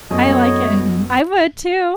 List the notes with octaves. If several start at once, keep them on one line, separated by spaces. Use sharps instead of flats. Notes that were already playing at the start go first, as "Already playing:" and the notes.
F#2 A2 B3 C#5 D#5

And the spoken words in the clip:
I like it. Mhm. I would too.